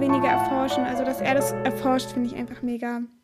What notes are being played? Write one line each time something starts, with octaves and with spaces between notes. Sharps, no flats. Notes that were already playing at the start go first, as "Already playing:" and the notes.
Already playing: A2 F3 A3
A5 C#6
F#5 A5
D5 F#5
C#5 F5
B2 G#3 C#5
D5
A4 C#5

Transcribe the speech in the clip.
wenige erforschen, also dass er das erforscht, finde ich einfach mega